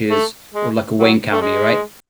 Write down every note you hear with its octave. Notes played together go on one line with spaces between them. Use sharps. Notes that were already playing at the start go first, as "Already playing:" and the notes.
A3
G#3
F#3
A3
G#3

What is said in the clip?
is like Wayne County, right?